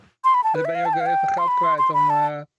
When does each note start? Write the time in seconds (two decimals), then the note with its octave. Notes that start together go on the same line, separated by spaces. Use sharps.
0.24 C6
0.34 B5
0.44 A5
0.55 B4
0.65 E5
0.75 F5
0.85 A5
0.93 G5
1.00 F5
1.06 G5
1.38 C6
1.48 B5
1.63 C6
1.78 C6
1.93 B5
2.10 A5